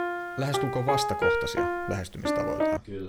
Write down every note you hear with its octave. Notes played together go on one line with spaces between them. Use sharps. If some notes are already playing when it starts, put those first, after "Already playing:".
Already playing: F4
G4
G#4
A#4
F4
D4
D#4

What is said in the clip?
lähestulkoon vastakohtaisia lähestymistavoiltaan Kyllä.